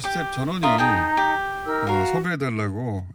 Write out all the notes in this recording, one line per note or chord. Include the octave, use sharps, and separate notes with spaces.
G4 D6
D4 F4 A#4 D#5 E5
D#4 G#4 G5 A5 A#5
G4
D#4 A#4 E6
F#4 A#4 F5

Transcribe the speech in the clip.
스텝 전원이 어, 섭외해달라고,